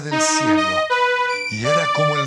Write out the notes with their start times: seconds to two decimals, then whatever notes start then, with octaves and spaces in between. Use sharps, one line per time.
0.11 D#4
0.57 D#5
0.90 B4
1.29 D7
1.64 D5